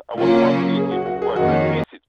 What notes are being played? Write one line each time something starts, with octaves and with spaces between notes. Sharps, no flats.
C#3 F#3 A#3 C#4 F4
G#4
F#4
F#4
G#4
F2 D#3 A#3 C#4 F#4